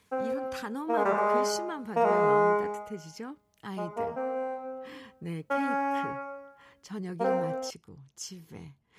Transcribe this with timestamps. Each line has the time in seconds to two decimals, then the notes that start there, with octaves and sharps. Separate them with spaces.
0.12 C4
0.89 A#3
0.97 G#3
1.05 G3
1.13 G#3
1.96 A#3
2.05 G#3
3.77 G#3
3.97 A#3
4.16 C4
5.50 C#4
7.20 A#3
7.24 C4